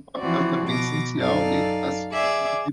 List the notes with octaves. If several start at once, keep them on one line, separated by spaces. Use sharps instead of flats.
E3 F3 C4 F#4 D5
B2 D6 A#6
F#2 D#4 A4 D5 F5
G#4 D5 E5 D6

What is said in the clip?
papel também essencial dentro das equipes de